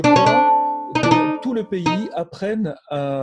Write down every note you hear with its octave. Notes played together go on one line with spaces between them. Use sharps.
D4
C#4
D4
D#4
D4
D#4
D#4